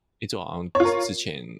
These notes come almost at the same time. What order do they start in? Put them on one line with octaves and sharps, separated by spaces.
C#5 F4 A#4